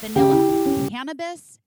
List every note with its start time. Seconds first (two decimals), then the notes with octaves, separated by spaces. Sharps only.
0.16 C#3 G4
0.32 E4
0.49 E4
0.66 C#4